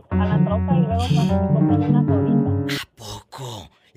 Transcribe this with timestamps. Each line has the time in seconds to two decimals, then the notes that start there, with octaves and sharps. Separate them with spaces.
0.11 F2 F#3
0.31 D3 F3
0.51 F2
0.71 D3 F3
0.91 F2
1.10 D3 F3
1.19 F#3
1.29 F2 G3
1.50 D3 F3
1.61 D#3
1.69 G2 D3
1.89 D3 G3 A#3
2.08 G2 C#3
2.28 D3 G3 A#3
2.47 G2